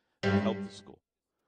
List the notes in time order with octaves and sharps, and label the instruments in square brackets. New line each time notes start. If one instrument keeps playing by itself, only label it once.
[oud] G2 G3